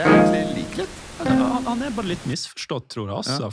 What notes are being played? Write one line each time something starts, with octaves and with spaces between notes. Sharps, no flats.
D#3 F3 G#3 A#3
C4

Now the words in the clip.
jeg egentlig liker litt. Ja, han, han er bare litt misforstått, tror jeg også.